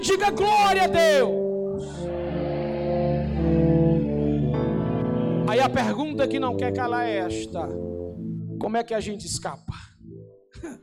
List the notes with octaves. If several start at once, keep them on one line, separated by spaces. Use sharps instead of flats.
A3
G3
F3
F3
E3
D3
B2
B2
A2
G2
A2
F2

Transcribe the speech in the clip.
Diga glória a Deus. Aí a pergunta que não quer calar é esta: como é que a gente escapa?